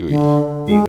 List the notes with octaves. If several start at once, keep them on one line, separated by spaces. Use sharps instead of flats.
D3
G#3